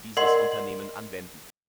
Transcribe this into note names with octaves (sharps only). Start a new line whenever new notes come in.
A#4 D5 D#5 F#5 C6